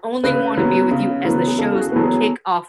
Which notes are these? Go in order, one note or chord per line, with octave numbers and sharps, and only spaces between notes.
C#3 B4
F#3 B3
C#3
F#3 B3
G#4
C#3 A4
F#4
G#4
F#3 B3 A4
G#4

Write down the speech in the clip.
Only Want to Be With You as the show's kickoff